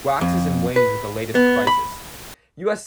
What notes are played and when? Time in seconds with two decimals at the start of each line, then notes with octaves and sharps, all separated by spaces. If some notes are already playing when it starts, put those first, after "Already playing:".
0.21 F2
0.76 B4
1.35 B3
1.67 B5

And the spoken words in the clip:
waxes and wanes with the latest crisis. US